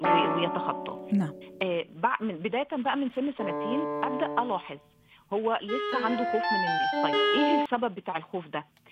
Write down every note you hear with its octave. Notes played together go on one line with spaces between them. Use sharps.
F#3 A3 C#4 D4 A4
D3
G#4
B3
F4
A5
G5
D4
G#4
D4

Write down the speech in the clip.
ويتخطاه نعم. آه من بداية بقى من سن سنتين أبدأ ألاحظ هو لسه عنده خوف من الناس. طيب إيه السبب بتاع الخوف ده؟